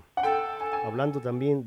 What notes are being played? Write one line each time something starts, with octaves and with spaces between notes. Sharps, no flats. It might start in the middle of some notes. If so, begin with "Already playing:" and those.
F#5
A4 G5
G#5
G#5